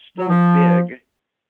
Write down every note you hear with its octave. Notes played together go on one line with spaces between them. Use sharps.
F#3
F3